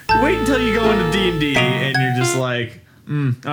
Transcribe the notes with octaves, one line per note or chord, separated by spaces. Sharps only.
A1 A3 A4 A5 G6
A#3 F4 G#4
A#2 C#3 F3 F#3 D#5 B6 D7 F7
F#5 G#6
F4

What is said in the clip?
You wait until you go into D and D and you're just like, mm, all